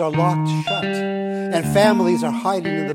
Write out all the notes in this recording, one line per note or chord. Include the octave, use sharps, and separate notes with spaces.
D#3
F5
G3
D2
A#3
G3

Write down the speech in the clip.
are locked shut and families are hiding in the